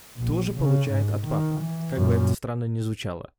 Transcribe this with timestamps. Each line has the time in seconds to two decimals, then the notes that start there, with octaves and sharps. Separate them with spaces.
0.17 A#1
0.58 C#3
0.89 G#2
1.27 D#3
1.60 E3
1.96 F#2 A#2